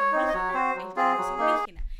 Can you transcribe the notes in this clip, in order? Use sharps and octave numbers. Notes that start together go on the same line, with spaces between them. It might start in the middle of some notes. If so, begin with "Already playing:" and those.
Already playing: C#5
C4 D#4
D#5
F#3 C#5
C4 F#4 C5
F#3
C4 F4 G#4
F#3
A#3 D#4